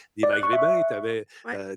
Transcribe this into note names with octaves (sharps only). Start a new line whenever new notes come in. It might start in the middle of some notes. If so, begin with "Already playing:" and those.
D5
F#6
C#6
E5